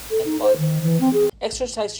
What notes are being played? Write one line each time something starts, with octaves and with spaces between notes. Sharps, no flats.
A4
D#4
C5
D#3
E3
C4
G#4